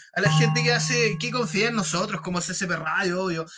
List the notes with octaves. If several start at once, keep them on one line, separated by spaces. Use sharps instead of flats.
D#3 G#6 F7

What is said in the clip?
A la gente que hace, que confía en nosotros, como CCP Radio, obvio.